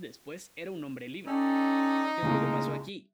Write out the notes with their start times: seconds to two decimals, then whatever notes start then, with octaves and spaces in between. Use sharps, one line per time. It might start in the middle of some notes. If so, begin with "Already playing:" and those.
1.27 C#4 D#4 G4 A4 D5
2.22 C#2 A2 C3 G#3 A#3